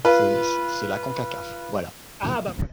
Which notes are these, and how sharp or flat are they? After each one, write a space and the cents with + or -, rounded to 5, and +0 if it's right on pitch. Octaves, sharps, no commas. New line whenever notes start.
F4 -30 B4 -15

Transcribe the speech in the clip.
C'est la CONCACAF. Voilà. Ah bah,